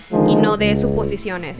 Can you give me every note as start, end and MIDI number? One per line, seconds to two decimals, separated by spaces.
0.12 0.48 50
0.12 0.48 51
0.12 0.48 53
0.12 0.48 56
0.59 1.08 37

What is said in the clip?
y no de suposiciones.